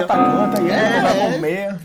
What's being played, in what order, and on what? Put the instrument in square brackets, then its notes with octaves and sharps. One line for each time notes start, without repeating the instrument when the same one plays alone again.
[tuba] C#2 [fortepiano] G#2 D3 [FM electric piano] F3 B3 C4 [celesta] F#5 D#6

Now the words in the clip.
atacante, aí ele É, convocado é. como meia.